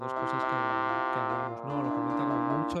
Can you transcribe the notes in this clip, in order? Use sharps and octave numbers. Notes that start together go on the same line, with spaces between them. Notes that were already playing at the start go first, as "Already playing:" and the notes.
Already playing: C3
E4
E4
E4
F4
F4
A#2
D4
D4
E4
D4
E4
E4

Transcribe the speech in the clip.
dos cosas que, hablamos. No, lo comenta como mucho